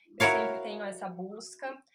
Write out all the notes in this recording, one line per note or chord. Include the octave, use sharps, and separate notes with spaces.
E4 F#4 A#4 C#5 F5